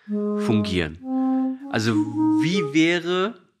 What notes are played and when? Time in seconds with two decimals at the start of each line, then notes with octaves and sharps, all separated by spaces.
0.08 G#3
1.00 C4
1.61 C#4
1.92 D#4
2.04 C#4
2.15 D#4
2.52 G#4